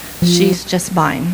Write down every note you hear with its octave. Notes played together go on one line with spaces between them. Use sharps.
F3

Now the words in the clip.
she's just mine.